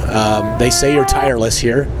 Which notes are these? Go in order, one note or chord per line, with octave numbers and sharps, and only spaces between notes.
E4
F4
G4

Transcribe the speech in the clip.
Um, they say you're tireless here.